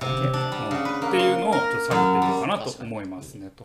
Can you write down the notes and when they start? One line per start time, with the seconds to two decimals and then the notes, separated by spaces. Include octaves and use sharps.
0.01 C3
0.34 D4
0.52 G3
0.71 C#3
0.85 B4
1.02 A#3
1.19 C6
1.52 A#4
1.91 F#2
2.22 G3